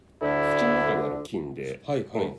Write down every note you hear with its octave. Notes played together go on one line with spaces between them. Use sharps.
D2 D3 E4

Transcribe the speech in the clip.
土の中にある菌ではいはいうん。